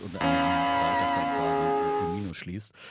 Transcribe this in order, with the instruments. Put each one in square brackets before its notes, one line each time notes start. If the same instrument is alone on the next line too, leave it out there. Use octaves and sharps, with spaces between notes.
[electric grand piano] E2 C#4 [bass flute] F5 [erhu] B5
[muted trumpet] G#4